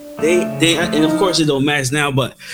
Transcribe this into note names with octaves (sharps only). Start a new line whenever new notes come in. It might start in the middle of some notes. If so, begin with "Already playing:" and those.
Already playing: D4
F3 A3
C#3
F3 A3
F3 D#4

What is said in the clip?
They they and of course it don't match now, but